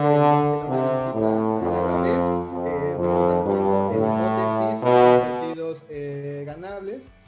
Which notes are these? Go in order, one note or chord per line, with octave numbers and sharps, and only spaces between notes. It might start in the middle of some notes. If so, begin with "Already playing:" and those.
Already playing: D3
C3
A2
F2
F2
F2
G2
A2
B2